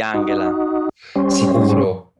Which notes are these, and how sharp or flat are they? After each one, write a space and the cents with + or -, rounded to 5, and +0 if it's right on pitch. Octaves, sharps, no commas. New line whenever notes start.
D#4 +0 F#4 +0
G3 +0 C#4 +5 C5 +0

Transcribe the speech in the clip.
Angela. Sicuro,